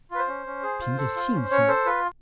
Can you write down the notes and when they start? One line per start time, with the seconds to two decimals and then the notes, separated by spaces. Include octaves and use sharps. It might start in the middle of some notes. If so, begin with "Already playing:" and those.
0.11 F4 B4
0.19 C5
0.28 C#4
0.46 C#4
0.63 G#4
0.80 F4
0.98 A4
1.16 F4
1.34 C#4
1.50 C#4 C#5
1.68 A4 C5
1.86 F4 B4